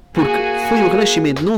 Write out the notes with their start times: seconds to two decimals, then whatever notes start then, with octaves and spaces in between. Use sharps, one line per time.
0.17 A#3 F#4 G#4 G#5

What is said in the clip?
porque foi o renascimento não